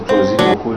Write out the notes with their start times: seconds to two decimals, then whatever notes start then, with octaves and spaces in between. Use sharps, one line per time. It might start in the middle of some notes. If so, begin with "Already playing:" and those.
0.09 C4
0.39 F#3 D4